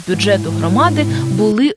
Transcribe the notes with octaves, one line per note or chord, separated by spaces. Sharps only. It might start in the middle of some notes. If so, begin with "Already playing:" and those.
G#2 E4
G#2
G#2
C3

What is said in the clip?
бюджету громади були